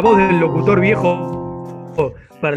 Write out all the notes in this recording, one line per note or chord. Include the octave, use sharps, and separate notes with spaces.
C4 A#5
F3
C3
D#4
C4
F3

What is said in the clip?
voz del locutor viejo para